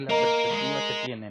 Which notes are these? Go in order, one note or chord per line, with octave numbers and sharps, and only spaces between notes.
A#3 A#4 D#5 A#5
G#3